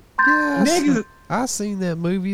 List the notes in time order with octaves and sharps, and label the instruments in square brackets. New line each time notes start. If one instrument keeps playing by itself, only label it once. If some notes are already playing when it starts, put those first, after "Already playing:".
[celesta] A#5 C6 G6 A6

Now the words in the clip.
Yeah, Niggas- se- I seen that movie.